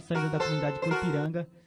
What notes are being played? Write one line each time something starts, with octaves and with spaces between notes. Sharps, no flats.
F#4 A#4
A4 C5
C5
F#4 A#4